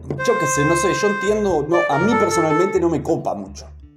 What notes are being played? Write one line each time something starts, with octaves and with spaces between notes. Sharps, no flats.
C5
D5
A#4
A4
A4
A4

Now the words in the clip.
Yo qué sé, no sé, yo entiendo, no, a mí personalmente no me copa mucho.